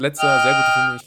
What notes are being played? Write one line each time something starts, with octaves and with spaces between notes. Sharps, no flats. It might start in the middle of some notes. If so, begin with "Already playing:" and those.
D#5 G5 F6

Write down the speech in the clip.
letzter sehr guter Film, den ich